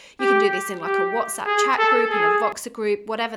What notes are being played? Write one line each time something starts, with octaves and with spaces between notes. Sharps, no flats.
G4
G4
G#4
A4
G#4